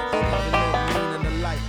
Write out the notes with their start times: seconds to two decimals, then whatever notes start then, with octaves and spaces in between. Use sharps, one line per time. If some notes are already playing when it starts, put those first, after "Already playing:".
Already playing: B3 A#4
0.13 D#3
0.33 G3
0.53 G#3 G4
0.74 B3
0.95 G3